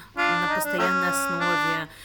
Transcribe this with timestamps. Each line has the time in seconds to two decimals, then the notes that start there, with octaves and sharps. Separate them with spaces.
0.17 D4 F4
0.49 D#4
0.64 D4
0.78 F#3 A3 C#4
1.41 D4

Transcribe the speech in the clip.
на постоянной основе,